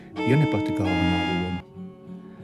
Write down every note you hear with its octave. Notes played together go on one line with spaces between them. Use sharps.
D#4 A4
F2 F5 G#5